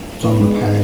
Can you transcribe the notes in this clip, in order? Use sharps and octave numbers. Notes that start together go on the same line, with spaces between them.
G#3 B3 D4 D#4 B4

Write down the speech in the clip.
专门拍